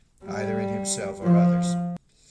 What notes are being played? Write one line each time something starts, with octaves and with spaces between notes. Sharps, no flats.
G3
F3